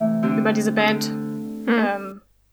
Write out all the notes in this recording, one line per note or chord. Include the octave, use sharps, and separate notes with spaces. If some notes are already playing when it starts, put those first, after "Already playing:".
Already playing: C3 E3 A3
D3 C4 G4
D3 C4 A4